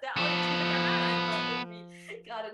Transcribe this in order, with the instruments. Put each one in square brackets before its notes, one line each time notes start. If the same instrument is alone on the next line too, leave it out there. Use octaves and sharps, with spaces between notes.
[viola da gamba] F3 [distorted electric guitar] B3 A4